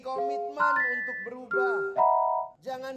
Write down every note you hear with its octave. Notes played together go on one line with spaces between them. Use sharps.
G#4 F5
A#5 C6 F6 F#6
A6 B6
G4 F6
D#5 E5 F#5 A#5 B5